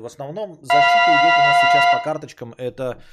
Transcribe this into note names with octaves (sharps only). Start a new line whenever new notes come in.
F5 B5